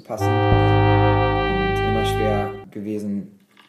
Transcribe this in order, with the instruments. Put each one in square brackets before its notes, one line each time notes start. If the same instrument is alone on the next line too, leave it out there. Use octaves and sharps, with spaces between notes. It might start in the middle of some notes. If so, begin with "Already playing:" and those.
[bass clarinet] G#2 [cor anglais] G4
[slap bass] G#1